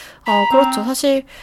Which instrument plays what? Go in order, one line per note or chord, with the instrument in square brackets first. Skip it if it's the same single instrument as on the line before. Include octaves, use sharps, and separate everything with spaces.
[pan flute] A#5 [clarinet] B5
[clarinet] C4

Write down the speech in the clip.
어, 그렇죠. 사실,